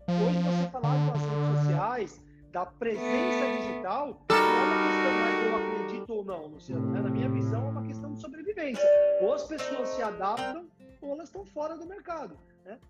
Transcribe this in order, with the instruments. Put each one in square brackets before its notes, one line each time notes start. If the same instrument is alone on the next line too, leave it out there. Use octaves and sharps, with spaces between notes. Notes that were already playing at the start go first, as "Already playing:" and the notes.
[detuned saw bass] F3
D3
D3
[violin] A3 B3
[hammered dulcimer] G3 A#4 [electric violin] D#4 F#4 [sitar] A4
[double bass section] A2 [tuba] C3
[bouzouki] E3 G3 C#4
A3 C4 D#4
G#3
C4 A#4 G5